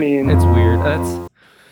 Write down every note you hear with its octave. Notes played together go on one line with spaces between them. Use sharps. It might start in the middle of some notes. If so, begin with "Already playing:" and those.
F2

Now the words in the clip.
mean- it's weird. That's